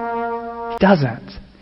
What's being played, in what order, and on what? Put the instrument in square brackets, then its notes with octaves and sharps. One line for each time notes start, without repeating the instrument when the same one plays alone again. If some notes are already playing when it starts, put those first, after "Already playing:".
Already playing: [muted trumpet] A#3
A#3